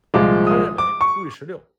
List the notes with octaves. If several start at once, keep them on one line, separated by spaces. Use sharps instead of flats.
C2 A#2 F3 G#3 D6
D#6
D6
C#6